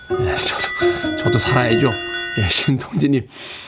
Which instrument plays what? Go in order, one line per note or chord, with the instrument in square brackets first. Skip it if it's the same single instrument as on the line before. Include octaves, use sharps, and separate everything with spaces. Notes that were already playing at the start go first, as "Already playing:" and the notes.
Already playing: [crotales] F#6
[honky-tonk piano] F#4 [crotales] D#6
[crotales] F#6
B6
[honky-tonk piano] F4 [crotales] F#6
[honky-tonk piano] D#4 [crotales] F#6
[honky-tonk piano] F4 [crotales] F#6
[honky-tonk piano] F#4 [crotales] A#6
[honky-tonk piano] D#4
[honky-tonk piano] F4 [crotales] F7
[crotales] F#6
F#6
F7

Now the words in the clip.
예, 저도, 저도 살아야죠. 예, 신동진님,